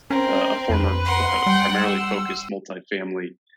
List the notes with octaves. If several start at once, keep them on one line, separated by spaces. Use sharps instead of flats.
C4 C#4 A#4
F2 B4
F#5 C6
G3 G5
E6